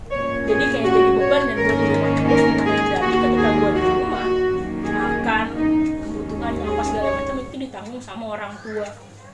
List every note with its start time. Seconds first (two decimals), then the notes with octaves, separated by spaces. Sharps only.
0.11 A#2 A#3 C#4 C#5
0.48 G#4
0.84 F#4
1.20 C#5
1.56 G#2 D#3 A#3 C#4 A#4
2.29 A#4
2.66 G#4
3.01 D#2 D#3 A#3 F#4
3.38 G#4
3.75 F#4
4.10 F#4
4.47 F#2 D#3 A#3 C#4
4.83 G#4
5.56 D#4
5.92 D#2 D#3 G#3 C#4
6.65 G#4
7.01 C#5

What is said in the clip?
Jadi kayak jadi beban dan gue di rumah terus di mana yang berarti ketika gue di rumah makan kebutuhannya apa segala macam itu ditanggung sama orang tua.